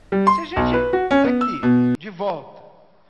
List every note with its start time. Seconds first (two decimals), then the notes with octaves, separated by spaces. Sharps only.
0.12 G3
0.27 C6
0.56 B1
0.73 B4
0.93 F#4
1.11 C#4
1.25 B3
1.41 E6
1.63 B2